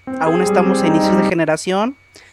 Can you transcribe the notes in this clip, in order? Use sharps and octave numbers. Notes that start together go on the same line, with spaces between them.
C4
G#4
G3
C4
D#4
G3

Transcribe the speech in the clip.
aún estamos a inicios de generación.